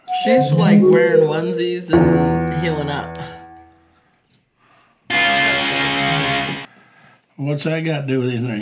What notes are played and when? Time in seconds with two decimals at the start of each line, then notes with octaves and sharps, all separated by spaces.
0.09 F#5
0.26 C5
0.39 D3
0.51 E3
0.64 G#3
0.81 F#4
0.93 B4
1.10 A#4
1.93 E2
5.11 C#3 F4